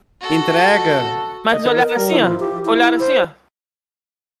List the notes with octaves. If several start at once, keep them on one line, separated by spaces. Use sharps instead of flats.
F#4 A4
D#5
A#4
A#4
E4
F3
G4
E4
C5